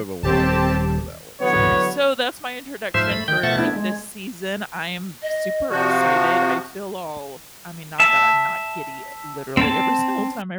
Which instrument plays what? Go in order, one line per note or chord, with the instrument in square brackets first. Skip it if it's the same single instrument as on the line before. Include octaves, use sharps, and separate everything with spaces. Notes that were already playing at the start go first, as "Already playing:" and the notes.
[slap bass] D#1 [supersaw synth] C4 G4 A5
[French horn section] D3 E3 F#3 [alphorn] B3 [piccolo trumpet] C#5
[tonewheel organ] G#2 F3 C5 E5
A3 B5
D#3 G5 G6
B2 A3 E5 F#5 C#6 A6
A3 B3 D4 E4
G#3
[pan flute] D#5
[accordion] C3 F3 F#4 [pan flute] D5
[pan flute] F5
[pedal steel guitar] E5 A5
C4 A5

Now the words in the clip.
of the way I know that one. So. so that's my introduction for this season. I am super excited. I feel all I mean, not that I'm not giddy literally every single time I